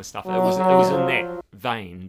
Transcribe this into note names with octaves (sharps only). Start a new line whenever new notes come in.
F#3
F#3
F3